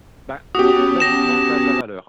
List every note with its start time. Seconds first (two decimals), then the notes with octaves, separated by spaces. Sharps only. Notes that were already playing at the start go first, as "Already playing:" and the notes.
0.55 B3 C#4 F#4 G4 A5 D#6
1.00 A#6 E7